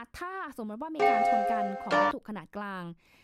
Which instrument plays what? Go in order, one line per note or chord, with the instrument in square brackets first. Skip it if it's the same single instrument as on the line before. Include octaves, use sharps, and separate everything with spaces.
[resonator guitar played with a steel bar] C4 [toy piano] G#4 G5 [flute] F5
[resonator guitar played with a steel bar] G2 D5 A#5